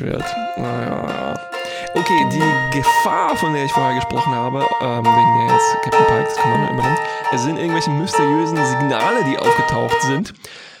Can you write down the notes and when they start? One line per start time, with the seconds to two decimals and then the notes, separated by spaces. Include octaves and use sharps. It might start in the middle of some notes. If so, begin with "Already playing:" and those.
0.20 F4 C5 F5
0.64 F4 C5 F5
1.08 F4 C5 F5
1.52 F4 C5 F5
1.96 A#4 D#5 A#5
2.40 A#4 D#5 A#5
2.84 A#4 D#5 A#5
3.29 A#4 D#5 A#5
3.72 A#4 F5 A#5 D6
4.16 A#4 F5 A#5 D6
4.61 A#4 F5 A#5 D6
5.04 A#4 F5 A#5 D6
5.48 A4 D#5 G5 A#5
5.92 A4 D#5 G5 A#5
6.36 A4 D#5 G5 A#5
6.80 A4 D#5 G5 A#5
7.24 A4 D5 G5 A#5
7.68 A4 D5 G5 A#5
8.12 A4 D5 G5 A#5
8.55 A4 D5 G5 A#5
9.00 G4 A#4 D#5
9.44 G4 A#4 D#5
9.89 G4 A#4 D#5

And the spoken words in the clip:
wird. Ja, ja, ja. Okay, genau. die Gefahr, von der ich vorher gesprochen habe, ähm, wegen der jetzt Captain Pike das Kommando mhm. übernimmt, es sind irgendwelche mysteriösen Signale, die aufgetaucht sind.